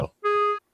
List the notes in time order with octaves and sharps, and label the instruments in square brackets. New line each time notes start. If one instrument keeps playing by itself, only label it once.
[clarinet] G#4